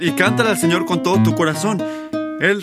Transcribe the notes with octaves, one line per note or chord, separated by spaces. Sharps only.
C#4
B2
F5
E4
C4
A2
D#4
D#3
D#4
D#4